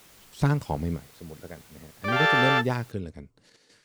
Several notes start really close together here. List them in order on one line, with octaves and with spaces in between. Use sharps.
D5 G4 F5 A5 A4